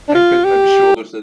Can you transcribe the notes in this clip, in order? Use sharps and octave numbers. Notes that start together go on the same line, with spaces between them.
D4
F4
G4